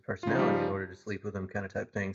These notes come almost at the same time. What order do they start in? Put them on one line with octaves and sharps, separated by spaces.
F4 C#3 D#4 F3 G3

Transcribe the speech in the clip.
personality in order to sleep with them, kind of type thing.